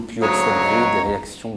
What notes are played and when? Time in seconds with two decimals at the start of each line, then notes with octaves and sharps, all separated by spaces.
0.22 D2 C#3 F#3 C#5 A#5 D#6
0.64 D#5